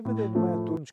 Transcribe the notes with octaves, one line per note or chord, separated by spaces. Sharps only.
A2
F3 A3